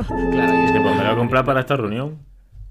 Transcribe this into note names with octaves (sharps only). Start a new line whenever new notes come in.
F2 G#4 A5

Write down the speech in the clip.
Claro, y es como pues me lo voy a comprar para esta reunión.